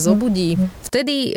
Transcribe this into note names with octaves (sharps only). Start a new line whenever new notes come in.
G#3
F#3